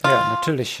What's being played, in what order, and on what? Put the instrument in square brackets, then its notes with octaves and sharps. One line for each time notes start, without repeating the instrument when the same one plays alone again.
[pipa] F4